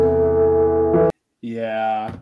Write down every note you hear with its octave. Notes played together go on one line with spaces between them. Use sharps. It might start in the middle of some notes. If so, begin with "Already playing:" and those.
Already playing: E2 C3 E3 A4
E3